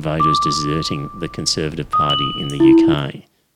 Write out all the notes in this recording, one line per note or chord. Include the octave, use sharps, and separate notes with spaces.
D6
D#6
F#7
E4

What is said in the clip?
voters deserting the Conservative Party in the UK